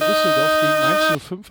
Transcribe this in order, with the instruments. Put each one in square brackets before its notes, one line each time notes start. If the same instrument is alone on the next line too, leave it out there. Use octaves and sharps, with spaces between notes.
[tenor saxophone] D#4